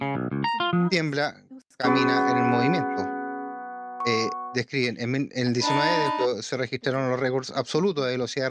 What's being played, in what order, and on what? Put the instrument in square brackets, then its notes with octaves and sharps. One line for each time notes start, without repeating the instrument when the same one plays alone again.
[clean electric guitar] C#3
B1
C#2
A#5
F4
F3
[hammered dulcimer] F#3 B3 [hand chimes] C#4 G#4
[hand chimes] C#6
[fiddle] D4 D#4 [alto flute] B5